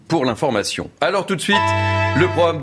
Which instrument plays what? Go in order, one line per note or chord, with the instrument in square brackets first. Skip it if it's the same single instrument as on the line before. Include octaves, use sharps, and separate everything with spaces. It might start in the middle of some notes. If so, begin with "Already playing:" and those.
[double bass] G2 [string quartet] E4 A4 E5 [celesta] A5 B5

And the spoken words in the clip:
pour l'information. Alors tout de suite, le programme